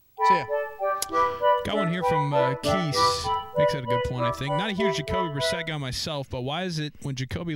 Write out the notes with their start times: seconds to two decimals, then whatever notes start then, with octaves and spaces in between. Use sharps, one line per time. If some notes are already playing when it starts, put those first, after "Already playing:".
0.17 A4 G5 B5
0.47 A4 D5 A5
0.78 G4 D5 G5
1.08 E4 G4 B4
1.39 B4 D5 B5
1.70 D4 A4 E5
2.00 B4 G5 B5
2.31 E4 B4 D5 A5
2.61 D4 A4 E5 G5
2.92 E4 G4 B4
3.22 A4 G5 B5
3.52 B4 D5 B5
3.83 B4 D5 B5
4.14 E4 G4 D5
4.45 B4 D5 G5 B5
4.75 G4 E5 B5
5.05 A4 E5 B5
5.36 B4 E5 B5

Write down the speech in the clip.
So, yeah. Got one here from uh, Keese. makes that a good point. I think not a huge Jacoby Brissett guy myself, but why is it when Jacoby